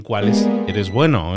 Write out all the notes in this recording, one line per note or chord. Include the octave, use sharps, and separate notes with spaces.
G3 G#3 A#3 B3 G#4
B6